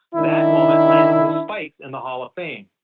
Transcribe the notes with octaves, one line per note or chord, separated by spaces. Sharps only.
D#3 D4 E4